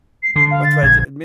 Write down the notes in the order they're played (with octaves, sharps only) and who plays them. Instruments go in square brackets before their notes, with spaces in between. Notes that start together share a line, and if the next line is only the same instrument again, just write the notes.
[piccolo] C7
[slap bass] D3 [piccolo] C7
[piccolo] F5
A6
[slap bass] A#1 [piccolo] G#6